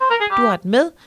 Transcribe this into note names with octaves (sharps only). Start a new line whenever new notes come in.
C5
A#4
G#4
G4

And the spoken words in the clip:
Du har det med,